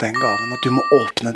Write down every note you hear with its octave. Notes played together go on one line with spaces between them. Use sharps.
D6 A#6